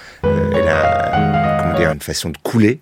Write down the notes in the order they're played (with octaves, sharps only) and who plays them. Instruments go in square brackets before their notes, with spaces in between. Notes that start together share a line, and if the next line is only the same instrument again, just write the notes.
[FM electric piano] F2 D#3 G#3 [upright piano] B4
[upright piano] C#5
D#5
F5
[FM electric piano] F2 D#3 G#3 [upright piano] F#5
[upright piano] F5
D#5
C#5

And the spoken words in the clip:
elle a comment dire une façon de couler.